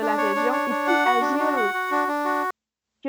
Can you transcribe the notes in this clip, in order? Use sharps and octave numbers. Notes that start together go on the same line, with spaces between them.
D4
C#5
D4
C#5
D4
F#5
F#4
D4
F#4
F#5
F#4
D4
D4
F#4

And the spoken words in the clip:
la région et plus agiles que